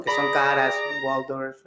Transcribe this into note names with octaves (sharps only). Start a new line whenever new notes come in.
G#4 D5 A#5 B5